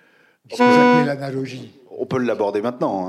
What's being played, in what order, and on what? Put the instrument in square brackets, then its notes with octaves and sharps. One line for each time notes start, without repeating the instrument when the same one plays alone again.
[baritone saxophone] B3